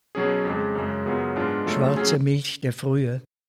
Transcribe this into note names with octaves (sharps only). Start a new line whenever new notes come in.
B2 F#3 C#4 G#4
F2 C#3 G#3
F#2 C#3 G#3
F#2 C#3 F#3 B3 F4
G#2 G#3 B3 D4 F4
C#3 F#3 A3 F4 A4
F#3 C#4 G#4